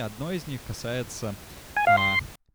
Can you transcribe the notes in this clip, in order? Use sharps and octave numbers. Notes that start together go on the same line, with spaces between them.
G#5
F5
C6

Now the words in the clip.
Одно из них касается а,